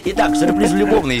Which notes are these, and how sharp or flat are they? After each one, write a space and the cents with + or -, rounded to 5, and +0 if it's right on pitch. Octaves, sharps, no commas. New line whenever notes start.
D4 +35 F5 +25